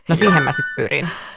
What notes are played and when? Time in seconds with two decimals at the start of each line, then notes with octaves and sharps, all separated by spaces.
0.22 A6
0.27 D6
0.32 F#6